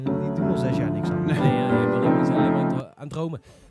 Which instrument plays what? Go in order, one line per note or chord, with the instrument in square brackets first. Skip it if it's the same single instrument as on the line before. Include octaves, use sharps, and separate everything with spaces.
[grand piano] D2 C#3 F#3 A3
D2 C#3 F#3 A3
D2 D3 F3
D2 D3 F3
A#2 G3 B3 D4
A#2 G3 B3 D4
C#3 F3 A3 C4 D#4
C#3 F3 A3 C4 D#4